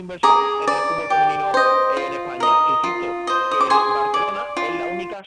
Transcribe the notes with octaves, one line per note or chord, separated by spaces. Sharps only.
G#4 A#5 D6
D5
G4
C5 D#5
F4
A#4 D#5
F4
C5 D#5
D#6
D6
G#4 G#5 C6
D5
F4